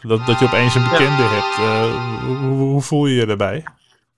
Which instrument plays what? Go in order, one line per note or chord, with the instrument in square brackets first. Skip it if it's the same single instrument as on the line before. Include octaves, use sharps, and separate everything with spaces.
[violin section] G4 A5 C6 D#6 F6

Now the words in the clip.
Dat, dat je opeens een bekende hebt. Eh, hoe, voel je je daarbij?